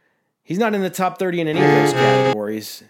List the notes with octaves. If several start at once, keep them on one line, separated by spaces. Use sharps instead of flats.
D3 F4 G#4
C3 C4 G#4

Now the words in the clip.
He's not in the top 30 in any of those categories.